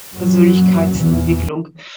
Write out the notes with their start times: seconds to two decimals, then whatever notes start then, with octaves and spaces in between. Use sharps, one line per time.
0.14 F#2 A#2 F#3
0.97 E2 A#2 E3